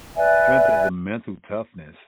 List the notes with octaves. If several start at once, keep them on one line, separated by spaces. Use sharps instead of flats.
B4 D5 E5 G#5